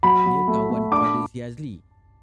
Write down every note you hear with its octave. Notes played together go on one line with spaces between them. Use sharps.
F#3 B5
F#3
A3
A3
D4 D6